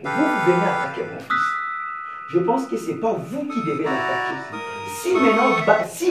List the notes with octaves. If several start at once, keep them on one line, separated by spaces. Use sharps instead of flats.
G4 A4 B4 F5
D#6 E6 F#6 B6
A4 D#6
E4 F#4 D5 A#5
A#4 D#6
A3 A4 C#6 D#6
E5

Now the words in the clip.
vous, vous venez attaquer mon fils. Je pense que ce n'est pas vous qui devez l'attaquer. Si maintenant, si